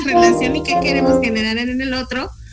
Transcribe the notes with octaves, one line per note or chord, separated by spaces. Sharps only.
G2 D#3 F4
F2 C#3 F3 F4
C4